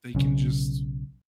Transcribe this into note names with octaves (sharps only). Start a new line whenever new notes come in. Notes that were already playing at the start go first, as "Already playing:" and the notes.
B1 C#3